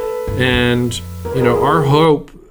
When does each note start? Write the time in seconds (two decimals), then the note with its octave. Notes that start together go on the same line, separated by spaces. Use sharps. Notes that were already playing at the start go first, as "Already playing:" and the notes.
Already playing: A4 B4
0.27 G2
0.40 F#2
0.53 F2
1.24 E2 A#4
1.33 B4
1.37 F2 G#4 A#4
1.49 E2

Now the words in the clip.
And you know, our hope